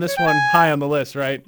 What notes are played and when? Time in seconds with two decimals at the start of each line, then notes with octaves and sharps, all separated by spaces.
0.07 C#5
0.17 G5
0.26 G#5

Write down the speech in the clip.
This one high on the list, right?